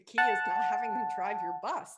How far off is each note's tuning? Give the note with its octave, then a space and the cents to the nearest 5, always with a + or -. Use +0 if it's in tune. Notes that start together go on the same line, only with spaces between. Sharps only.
F#5 -10 A5 +0